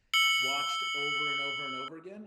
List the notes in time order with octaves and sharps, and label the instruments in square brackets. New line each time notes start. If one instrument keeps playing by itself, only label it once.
[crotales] E6 C#7 F#7 G7